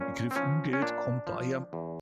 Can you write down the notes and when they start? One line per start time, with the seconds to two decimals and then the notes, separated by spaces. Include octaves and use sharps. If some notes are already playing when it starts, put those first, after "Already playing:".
Already playing: A#2 C#4
0.31 C4
0.35 F3 C#4
0.73 C#4
0.82 A#2 D4
1.27 F3
1.73 E2